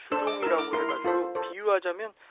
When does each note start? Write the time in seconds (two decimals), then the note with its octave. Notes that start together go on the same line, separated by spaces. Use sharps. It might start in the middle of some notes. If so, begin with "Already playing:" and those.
0.12 D4 A4 C5 E6
0.27 D6
0.42 A#4 E6
0.46 E4
0.58 D6
0.73 E4 A#4 C6
0.89 C6
1.05 F4 A4 C5
1.35 A4 C5